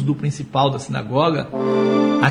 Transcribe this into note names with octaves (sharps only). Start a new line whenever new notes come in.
C3 A3 D4 D6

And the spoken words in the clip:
do principal da sinagoga, a